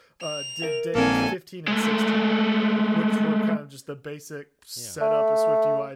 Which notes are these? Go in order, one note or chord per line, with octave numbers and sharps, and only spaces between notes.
F7
A#4 E5
A#1 A#3 C4 A4 A#4 G#5
G#3 A3
A3